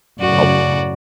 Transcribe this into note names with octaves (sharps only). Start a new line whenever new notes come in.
F#2 A2 C#3 F#4 D5